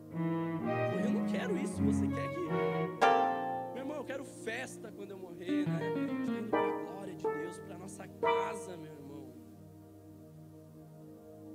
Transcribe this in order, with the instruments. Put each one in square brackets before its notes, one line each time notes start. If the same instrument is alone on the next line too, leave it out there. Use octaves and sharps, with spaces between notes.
[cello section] E3
A#2 G4 D#5
F#3 G#3
F#2 C#3 G#3
C#5
E3 F#4 A#4 C#5
[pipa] A#3 C4 G4 A4
[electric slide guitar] D4
E3
A#4
C#4
C4
A#3
[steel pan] D#4 G#4 A#4 D5 G5 B5
A4
A#4 E5 B5 D6